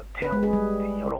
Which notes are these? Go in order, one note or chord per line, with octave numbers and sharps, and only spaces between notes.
B4
G#3
G#4
G3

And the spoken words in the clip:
手を打って喜